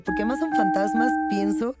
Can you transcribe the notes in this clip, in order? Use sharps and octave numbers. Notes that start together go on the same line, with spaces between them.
D#4 G#5 G#6
D#4 G5 G6
D#4 G5 G6
D#4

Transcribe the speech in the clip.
porque además son fantasmas, pienso,